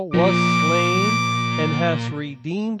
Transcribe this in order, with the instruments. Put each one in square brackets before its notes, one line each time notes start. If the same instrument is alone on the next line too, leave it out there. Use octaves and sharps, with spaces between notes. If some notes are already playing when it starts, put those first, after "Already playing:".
[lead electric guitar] A#2 [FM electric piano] F3 [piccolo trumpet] D6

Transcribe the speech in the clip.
wast slain and hast redeemed